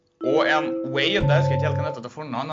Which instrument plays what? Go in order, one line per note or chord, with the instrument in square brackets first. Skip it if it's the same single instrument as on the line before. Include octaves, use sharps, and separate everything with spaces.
[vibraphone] E4 C5
[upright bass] G2 C#3 [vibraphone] C5 C#5 A5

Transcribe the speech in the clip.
og en Wade. Jeg husker ikke helt hva han heter til fornavn.